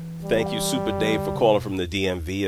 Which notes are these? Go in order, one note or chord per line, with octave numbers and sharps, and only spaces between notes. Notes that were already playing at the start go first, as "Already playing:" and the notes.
Already playing: E3
G3
E3
D3
C#3
B2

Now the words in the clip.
Th- thank you, Super Dave, for calling from the DMV.